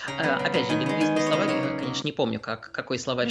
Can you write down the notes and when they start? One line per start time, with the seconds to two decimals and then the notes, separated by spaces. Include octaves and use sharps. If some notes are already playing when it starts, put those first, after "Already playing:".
0.08 C#3 A#5
0.23 F#3 B3
0.39 C#3
0.54 F#3 B3
0.69 D#3 G#5
0.86 G#3 B3
1.00 D#3 G#5
1.16 G#3 B3 D#5
1.26 C#5
1.32 C#3 D#5
1.48 F#3 A#3 C#5
1.63 C#3
1.79 F#3 A#3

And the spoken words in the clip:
Э, опять же, лингвист не словарь, я, конечно, не помню, как, какой словарь mm-hmm.